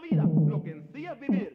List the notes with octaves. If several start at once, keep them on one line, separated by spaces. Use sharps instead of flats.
D3
D#3
D3
F#3